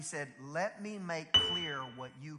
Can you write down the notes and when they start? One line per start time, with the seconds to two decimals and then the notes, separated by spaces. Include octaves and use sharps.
1.34 F#7